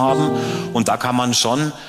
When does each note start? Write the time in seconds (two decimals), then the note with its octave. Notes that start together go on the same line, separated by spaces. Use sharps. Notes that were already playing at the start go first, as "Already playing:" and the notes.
Already playing: C3
0.08 D#3 G4
0.27 A#2
0.46 F3
0.65 F3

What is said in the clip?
haben. Und da kann man schon